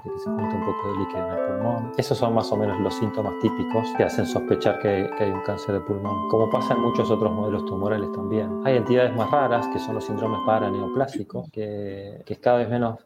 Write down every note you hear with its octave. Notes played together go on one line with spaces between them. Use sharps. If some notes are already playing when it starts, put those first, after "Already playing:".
Already playing: A5
G4
A3
A5
A4 B5
A4 C6
A4 B5
B5
C4 A5
A4 E5
C4 D5
C5
C4
A5
E4
A4
A4
C4
F#4
C4 B5
A5
A4 B5
C4 B5
C4 B5
A4 B5
B3
B5
B3
A5
A4
B3 G5
B3
F#4
A4
D4 G5
D4
G5
A4
A5
A4
D4 B5
A4
D4
D4
A3 C6
G4
A3 B5
C6
C4
B5
G4 C6
A3
A3
A3
G4
G4
A3
G4
A3
A3
G4
E4
C4 B5
C4
E4 C6
G4
C4 A5
E4
G4
C4
D4 C6
B3
F#4
B3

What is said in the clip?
que se junte un poco de líquido en el pulmón. Esos son más o menos los síntomas típicos que hacen sospechar que, que hay un cáncer de pulmón, como pasa en muchos otros modelos tumorales también. Hay entidades más raras que son los síndromes paraneoplásicos, que, que es cada vez menos,